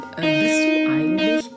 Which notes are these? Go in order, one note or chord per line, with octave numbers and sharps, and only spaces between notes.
D#4
D#4